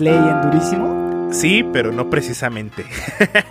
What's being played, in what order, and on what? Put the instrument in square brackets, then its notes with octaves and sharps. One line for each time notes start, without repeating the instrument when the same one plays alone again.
[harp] F2 G4 F5